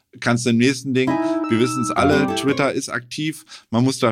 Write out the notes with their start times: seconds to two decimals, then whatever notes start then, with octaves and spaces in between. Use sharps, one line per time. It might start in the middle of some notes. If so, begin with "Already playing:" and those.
1.07 D#4 E4 D#5 G#5
1.44 E6
1.97 F#2 F#4 F5
2.11 G3 C4 G4
2.28 E4 A4
2.48 C4 C#5